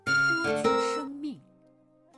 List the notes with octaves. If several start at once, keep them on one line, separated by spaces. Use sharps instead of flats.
C#3 F6
D3 A3
C4 A#4 E6